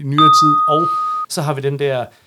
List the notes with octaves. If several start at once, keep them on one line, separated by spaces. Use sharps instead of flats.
D#6